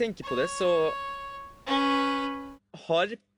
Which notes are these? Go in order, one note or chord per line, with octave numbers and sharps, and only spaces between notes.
C#5
C#4 B4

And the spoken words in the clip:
tenker på det, så har